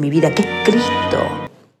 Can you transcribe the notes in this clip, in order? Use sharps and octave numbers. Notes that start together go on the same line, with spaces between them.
F2 D3 F#3 A#4
A#4 D5
F#2 D3 F3 A#3 D#4 B4 D#5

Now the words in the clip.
mi vida, que es Cristo.